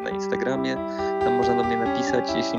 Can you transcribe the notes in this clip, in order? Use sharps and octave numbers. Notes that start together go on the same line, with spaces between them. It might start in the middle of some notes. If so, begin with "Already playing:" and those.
Already playing: G4
G3
G4
E4
E4
G4
G4
G4
G4
C#4
C#4
E4